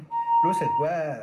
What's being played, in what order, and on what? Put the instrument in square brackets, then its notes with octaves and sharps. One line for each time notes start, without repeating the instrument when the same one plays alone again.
[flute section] A#5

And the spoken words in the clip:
รู้สึกว่า